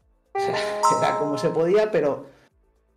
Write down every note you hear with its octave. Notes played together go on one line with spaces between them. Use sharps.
G4
G#3
A#5 C6 E6